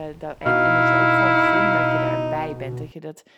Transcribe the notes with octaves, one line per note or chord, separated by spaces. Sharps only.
B2 D#4 E4 F5